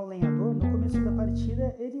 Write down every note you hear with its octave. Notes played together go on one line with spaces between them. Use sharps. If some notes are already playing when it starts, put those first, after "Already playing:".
D3 A#3
F2 B3
F#1 A#3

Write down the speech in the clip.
o lenhador, no começo da partida ele